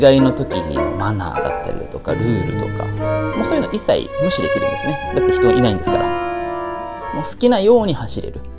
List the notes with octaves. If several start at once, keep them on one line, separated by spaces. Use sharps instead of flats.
D4 D#4 F4 A#4 D#5 E5
F#4 C5 C#5 A#5
D#4 F4 D5 E5 C#6 C#7
G6
A4 B4 F5 G#5 B5 E6
D5 G5 A#5 C#6 G#6
C3 D#3 A4
G#2
D#4 A#4 C#5
F2 C6
C#5
G#5
F#4
E4 F4 D5 A#5
A4 A#4 C#5